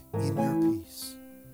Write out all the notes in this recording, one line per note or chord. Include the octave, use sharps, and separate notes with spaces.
G#2 E3 A#4 A5
E3 A3 E4 C#5 G5 G#5